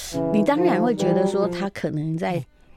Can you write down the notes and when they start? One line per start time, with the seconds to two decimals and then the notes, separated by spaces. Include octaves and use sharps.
0.14 C#3 E3
0.35 D#3
0.56 D#3 F3
0.99 E3 G3
1.10 F3
1.21 F#3
1.32 F#3
1.42 F3